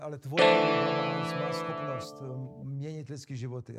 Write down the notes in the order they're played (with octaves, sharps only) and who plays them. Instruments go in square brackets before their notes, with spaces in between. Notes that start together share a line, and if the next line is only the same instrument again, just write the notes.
[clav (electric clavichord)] D3 A3 [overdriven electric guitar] E3 [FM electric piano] C5 D6